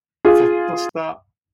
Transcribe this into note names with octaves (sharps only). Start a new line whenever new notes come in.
F4 G#4